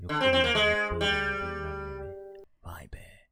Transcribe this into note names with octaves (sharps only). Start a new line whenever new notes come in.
D3
C4
C4
A#3
G#3
G3